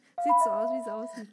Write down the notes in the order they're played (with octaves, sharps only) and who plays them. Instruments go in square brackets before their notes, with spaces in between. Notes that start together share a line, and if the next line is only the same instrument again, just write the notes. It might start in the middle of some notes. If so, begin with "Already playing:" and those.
[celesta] F5
B5
E5